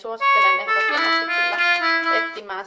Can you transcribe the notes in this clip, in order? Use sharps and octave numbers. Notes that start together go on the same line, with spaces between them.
C#5
A4
D4
E4
F4
F4
E4
E4